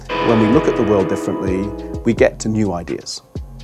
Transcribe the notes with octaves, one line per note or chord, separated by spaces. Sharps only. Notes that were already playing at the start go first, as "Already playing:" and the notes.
D#4 E4 G#4 B4 C5